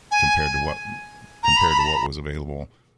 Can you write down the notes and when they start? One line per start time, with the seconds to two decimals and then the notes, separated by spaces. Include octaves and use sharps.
0.11 G#5
1.43 A#5
1.57 B5
1.70 B5
1.79 A5
1.83 A#5